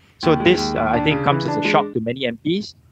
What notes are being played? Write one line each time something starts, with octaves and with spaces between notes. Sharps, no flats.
D#2
G#3
D#2
D#2
D4
C#3
E3
D4
G#3